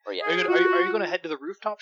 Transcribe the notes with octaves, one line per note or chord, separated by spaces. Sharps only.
G#4
F4 F#4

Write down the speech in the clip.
Or yeah, Are you gonna, are you, are you gonna head to the rooftop?